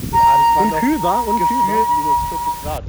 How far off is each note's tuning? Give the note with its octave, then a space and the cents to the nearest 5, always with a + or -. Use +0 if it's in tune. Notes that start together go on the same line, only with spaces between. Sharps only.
A#5 +0
A#5 +40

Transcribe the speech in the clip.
Ja, das war Unkühlbar, doch gefühlt minus 40 Grad.